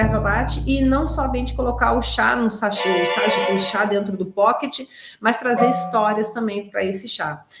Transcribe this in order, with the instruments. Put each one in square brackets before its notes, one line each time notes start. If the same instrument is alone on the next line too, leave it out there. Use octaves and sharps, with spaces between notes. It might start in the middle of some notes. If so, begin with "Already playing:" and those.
[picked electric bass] A#1 A2 D3
[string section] B4 D5 F5 A5 C#6
[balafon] F3 F#3 F5 F#5 D6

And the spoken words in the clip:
a erva mate e não somente colocar o chá no sachê, o, o chá dentro do pocket, mas trazer histórias também para esse chá.